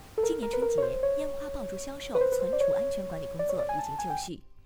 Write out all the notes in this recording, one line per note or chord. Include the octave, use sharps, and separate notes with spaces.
A4
A#4
A#4
B4
A#4
C#5
C5
C#5
B4
C5
B4
C5
D5
C#5
D5
C#5
D5
G#5
A5
G#5
G5